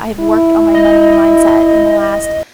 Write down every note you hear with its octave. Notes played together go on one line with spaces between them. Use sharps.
E4
D#5